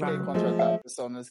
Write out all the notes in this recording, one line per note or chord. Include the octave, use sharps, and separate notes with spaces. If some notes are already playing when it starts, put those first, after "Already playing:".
F#3
F3 G#3 A3
E5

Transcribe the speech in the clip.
que contratar personas